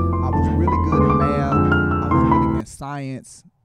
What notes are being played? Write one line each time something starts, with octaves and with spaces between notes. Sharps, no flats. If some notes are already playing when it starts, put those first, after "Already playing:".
Already playing: F1 F2 E3 B3 D6
C6
E1 E2 D3 A3 A5
B5
C6
D2 D3 G#3 B3 D6
C6
D6
E6
F2 D3 G#3 E6
F6
E6
D2 C3 E3 C6
B5